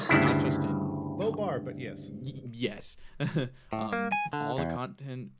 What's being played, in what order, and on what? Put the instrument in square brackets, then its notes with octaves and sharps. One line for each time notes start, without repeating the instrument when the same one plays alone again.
[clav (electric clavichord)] D2 G2 C#3 E4
[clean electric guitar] A2
A#3
G#5
D3
E2